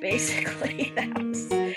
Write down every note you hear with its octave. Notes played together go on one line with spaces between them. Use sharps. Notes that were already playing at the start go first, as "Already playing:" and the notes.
Already playing: D#4
D#3
D#3
D#3
D#3
D#3
A#3
A#3
D#3
F#3 F#4 A#4